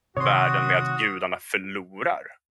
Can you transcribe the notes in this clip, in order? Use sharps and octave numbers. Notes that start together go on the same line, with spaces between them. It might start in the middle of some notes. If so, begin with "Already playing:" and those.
C3 D#3 F#4 C#5 C6 D#6